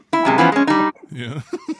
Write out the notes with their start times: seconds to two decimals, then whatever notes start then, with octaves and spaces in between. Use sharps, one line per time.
0.13 E4
0.25 F#2 C3 G#3
0.38 E3 F3 B3 C#4
0.52 G#3 C#4
0.67 G3 D#4